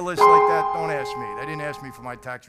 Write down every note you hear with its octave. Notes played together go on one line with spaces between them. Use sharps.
G#4 G5 C6